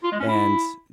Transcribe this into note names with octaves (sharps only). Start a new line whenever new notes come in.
F4
G#3
C#4
E4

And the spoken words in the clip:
and